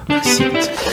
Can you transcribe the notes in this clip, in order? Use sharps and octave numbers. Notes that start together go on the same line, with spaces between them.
D4 A5
B3 G4
C4 G4
E4 D5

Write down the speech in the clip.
Merci.